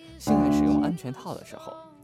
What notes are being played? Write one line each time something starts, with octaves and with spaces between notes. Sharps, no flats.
D2